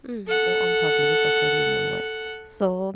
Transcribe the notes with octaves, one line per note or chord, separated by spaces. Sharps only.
A4 F#5